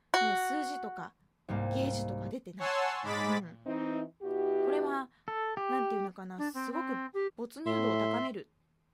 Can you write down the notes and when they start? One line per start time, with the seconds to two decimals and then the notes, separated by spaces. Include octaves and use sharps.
0.14 F#4
1.49 C2 G#2 G3 A#3
2.59 C#5 F#5 G#5 A5 C6 E6
3.03 G#2 G#3 B5 D6 A6 B6
3.66 E3 C4 D#4
4.23 B2 E4 F#4 G4
5.28 A4
5.57 G4
6.37 D4
6.53 C4
6.71 C4
7.13 G4
7.66 A2 E5 C6